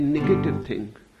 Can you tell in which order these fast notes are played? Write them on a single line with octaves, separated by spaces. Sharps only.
D3 B2 G3 G2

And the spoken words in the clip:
negative thing,